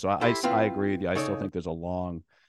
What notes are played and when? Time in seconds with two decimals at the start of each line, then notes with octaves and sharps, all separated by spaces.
0.21 E4 G4 A4 C5
0.43 C4 E4 F4 B4 F5
1.15 C#3 D#4 A4 C#5 D5